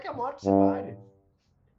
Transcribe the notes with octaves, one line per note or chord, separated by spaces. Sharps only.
G2